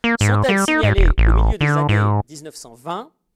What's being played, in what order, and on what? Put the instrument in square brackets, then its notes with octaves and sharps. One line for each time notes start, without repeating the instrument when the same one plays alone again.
[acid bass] A#3
G#2
G3
D#4
G#2
E1
A1
D3
G#2